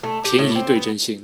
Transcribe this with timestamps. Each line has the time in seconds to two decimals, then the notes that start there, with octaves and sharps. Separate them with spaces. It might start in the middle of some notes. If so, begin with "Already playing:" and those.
0.03 A3
0.24 G4
0.39 A2
0.55 C4
0.75 B3